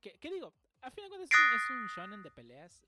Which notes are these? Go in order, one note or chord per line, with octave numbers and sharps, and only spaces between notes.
D#6 F#6 A6 A#6 C7 D7